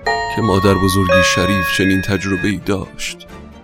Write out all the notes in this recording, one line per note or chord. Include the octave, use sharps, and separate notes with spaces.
A4 F5 G#5 A#5 A#6
C#6
A#5 B5
C#5 D#6 G#6 D#7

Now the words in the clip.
که مادر بزرگی شریف چنین تجربه ای داشت.